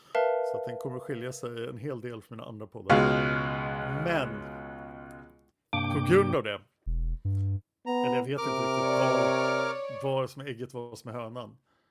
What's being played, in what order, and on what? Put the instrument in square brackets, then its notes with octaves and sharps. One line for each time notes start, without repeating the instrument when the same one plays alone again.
[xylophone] A#4 B4 E5 F5 A5
[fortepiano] C#2 B2 G#3 F5 C#6 F6
[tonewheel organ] G2 C3 A#3 D4 G5 D6
[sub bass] E1
G2
[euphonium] B3 [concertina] A#5
[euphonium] C3 [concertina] A#4 D6 F6
[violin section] C#5 D5